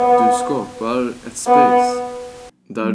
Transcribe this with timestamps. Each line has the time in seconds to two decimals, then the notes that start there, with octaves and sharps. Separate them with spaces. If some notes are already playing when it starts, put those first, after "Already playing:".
Already playing: B3
1.47 B3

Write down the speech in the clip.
Du skapar ett space där Mm.